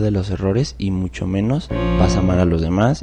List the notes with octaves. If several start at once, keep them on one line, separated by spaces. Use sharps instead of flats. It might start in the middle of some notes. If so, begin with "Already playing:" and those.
A#1 F3 C#4 C#5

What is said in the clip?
de los errores y mucho menos vas a amar a los demás